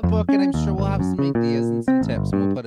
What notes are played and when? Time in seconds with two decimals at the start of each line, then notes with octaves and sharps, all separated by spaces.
0.03 F2
0.29 C#4
0.54 D#2
0.78 G#1
0.99 F#2
1.19 C#3
1.35 A#2
1.88 C4
2.01 A1
2.16 G1
2.33 G2